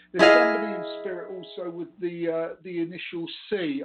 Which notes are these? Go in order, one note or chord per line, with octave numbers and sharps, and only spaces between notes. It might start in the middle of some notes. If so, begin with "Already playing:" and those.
E4 G#4 D#5 F5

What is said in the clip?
There's somebody in spirit also with the uh, the initial C.